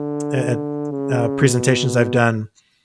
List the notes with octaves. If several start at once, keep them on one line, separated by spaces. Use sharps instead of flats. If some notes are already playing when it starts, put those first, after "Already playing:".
Already playing: D3
C#3
B2